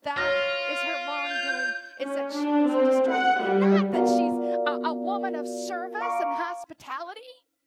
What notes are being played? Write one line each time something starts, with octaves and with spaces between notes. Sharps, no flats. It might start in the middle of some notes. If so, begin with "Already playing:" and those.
F4 C#5 F6 A#6
G6
C#4
D4
C4
F#5
G3
B3 F4 F#4 A#4 D5 F5
F5 A#5 C#6 D6